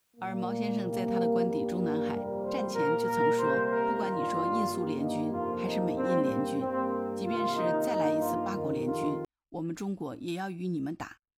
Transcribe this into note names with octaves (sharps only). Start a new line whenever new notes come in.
A#2 A#3
C3 G3 A#3
G2 G3 A#3
A#4
F2 C3 G3 A#3
C5
A#2 G3 A#3 A#4
A#4
C3 G3 A#3 C5
A#4
G2 D#3 G3 A#3 F4
G2 G3 A#3
D#4
F2 C3 F3 A#3 F4
D#4
G2 G3 A#3 C4
C4
G2 G3 A#3 C4
C3 D#3 A#3 F4
D#4
G2 F3 A#3 D#4
F4
F2 C3 D#3
F4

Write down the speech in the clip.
而毛先生在他的官邸中南海战前就曾说：“不管你说印苏联军还是美印联军，即便是再来一次八国联军，我们中国也要与你们打，